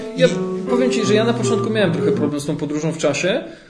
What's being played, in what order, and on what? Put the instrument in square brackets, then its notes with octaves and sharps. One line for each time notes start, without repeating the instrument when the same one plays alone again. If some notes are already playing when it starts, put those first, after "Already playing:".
Already playing: [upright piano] A3
[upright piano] F#3 [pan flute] F#4
[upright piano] C4 [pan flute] G4
[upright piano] B2
[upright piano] A#2 [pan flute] G4
[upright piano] F#3
[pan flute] G#4
[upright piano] A#2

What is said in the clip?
Ja powiem Ci, że ja na początku miałem trochę problem z tą podróżą w czasie,